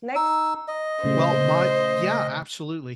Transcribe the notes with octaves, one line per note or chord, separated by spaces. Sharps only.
D#4 E6
D#5
A#2 C#3 A3 C5